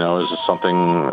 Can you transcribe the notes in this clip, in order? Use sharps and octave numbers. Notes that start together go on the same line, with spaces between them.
B5
E5
A#5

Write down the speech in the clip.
know, is this something